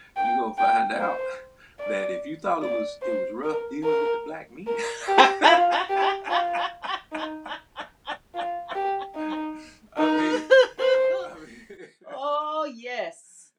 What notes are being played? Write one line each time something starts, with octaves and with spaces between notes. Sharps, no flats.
G5
G5
C5
D5
D5
C5
A#4
A#4
A#4
G4
F4
G4
F4
D#4
F4
G4
D#4
D#4
C5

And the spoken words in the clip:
you're gonna find out that if you thought it was it was rough dealing with the black men I mean, I mean, oh yes.